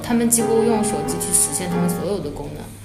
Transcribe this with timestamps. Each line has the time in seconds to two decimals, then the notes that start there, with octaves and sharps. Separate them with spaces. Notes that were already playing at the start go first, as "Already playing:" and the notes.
Already playing: D#3 A#3
0.39 C#3 G#3 B3 G4
0.56 G#4
0.72 G4
0.89 G4
1.05 B2 G#3 B3
1.71 B2 G3 A#3 G#4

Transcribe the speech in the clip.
他们几乎用手机去实现他们所有的功能，